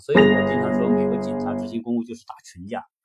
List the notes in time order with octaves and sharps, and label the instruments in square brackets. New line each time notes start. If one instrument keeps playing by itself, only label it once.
[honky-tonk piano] G1 G#4 A#6 F7